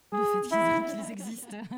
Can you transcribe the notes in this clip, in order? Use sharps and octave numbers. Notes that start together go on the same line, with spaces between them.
G#4
E4